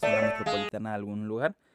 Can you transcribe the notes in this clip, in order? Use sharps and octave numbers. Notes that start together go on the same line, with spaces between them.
A3 D5
C#5
D5
G#3 F5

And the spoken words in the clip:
zona metropolitana de algún lugar.